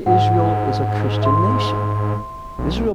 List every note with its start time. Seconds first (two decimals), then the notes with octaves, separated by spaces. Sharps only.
0.06 G#2 F#5
1.22 E5 C6
2.58 B1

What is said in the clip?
Israel is a Christian nation. Israel,